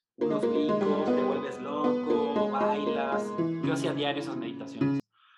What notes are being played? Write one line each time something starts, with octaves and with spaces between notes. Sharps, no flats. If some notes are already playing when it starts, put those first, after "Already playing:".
A#3
G#3
A#3
A#3
G#3
G3
B3
B3
A#3
G#3
G#3
A#3
G#3
E3
C#3
C#3